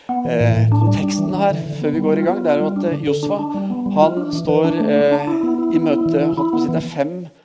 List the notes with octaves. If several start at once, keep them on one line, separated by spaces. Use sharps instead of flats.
B3
E3
A2
A2
D4
G3
D4
E3
E3
D3
D3
B3
G3
F4
B3
F4
G3
D4
D3
D3
D4
D4
G3
B3
G3
F4
D4
E3
E3
D4
A3
D4
D4
E4
B3
E4
B3
E4
E3
E4
E4
B3
E3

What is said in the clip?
eh, Konteksten her før vi går i gang, det er at eh, Josfa han står eh, i møte holdt på å si, Det er fem